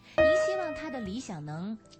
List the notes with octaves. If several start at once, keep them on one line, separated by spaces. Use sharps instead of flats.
D#5